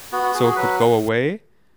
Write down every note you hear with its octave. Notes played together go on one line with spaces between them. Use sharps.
B3 F#4
F#4
F#4 G#4
G#4
F#3 B4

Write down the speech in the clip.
so it could go away.